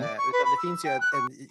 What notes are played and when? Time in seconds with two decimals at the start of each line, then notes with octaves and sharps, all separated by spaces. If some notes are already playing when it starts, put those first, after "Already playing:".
0.01 D5
0.17 C#6
0.32 B4
0.44 B5
0.58 E6
0.84 G5
1.00 F#6
1.13 C#6